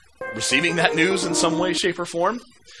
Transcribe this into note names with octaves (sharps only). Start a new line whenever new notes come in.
C5
C5
G#4
A#4
F4
D4
D#4
D#4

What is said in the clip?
receiving that news in some way, shape, or form.